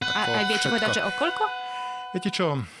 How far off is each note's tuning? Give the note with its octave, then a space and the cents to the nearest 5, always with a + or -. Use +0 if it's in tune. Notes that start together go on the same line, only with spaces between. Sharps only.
B4 +20 F#5 +0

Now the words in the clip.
Ako a aj viete všetko. povedať, že o koľko? Viete čo,